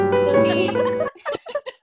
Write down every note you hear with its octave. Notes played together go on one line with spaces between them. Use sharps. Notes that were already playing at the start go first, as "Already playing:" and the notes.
Already playing: G2 F#3 G4
B4
A2 G3 C#5
B4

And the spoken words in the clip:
so he